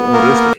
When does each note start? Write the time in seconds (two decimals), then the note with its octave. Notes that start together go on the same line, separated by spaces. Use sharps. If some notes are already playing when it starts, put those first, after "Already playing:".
Already playing: B3
0.13 A#3 A#4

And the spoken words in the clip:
onrustig.